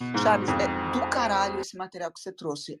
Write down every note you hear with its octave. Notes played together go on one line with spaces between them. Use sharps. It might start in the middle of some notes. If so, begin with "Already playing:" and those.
Already playing: B2
G#2
F2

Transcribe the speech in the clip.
Charles, é do caralho esse material que você trouxe.